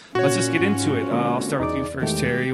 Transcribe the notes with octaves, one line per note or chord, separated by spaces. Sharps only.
A#2 C#4 F4 F#4 C#5
G#2
D3 G#3 A#3 C4
E2 D#4 G#4 D5 D6
D#3 G#3 A3 G4 G5